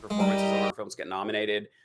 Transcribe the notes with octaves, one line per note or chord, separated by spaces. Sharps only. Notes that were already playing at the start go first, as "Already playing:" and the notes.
G#3
G3 E4 G4 A#4 D#5 G5